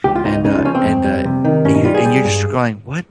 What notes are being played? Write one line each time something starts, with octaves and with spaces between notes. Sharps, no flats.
C#2 G4
F4
C#2 D#4
C#3 D#4
F4
F3 C#4
C4
F2
G3
C3
D#3
G2 C#4
D#4
G3 F4
G#4
G3
G2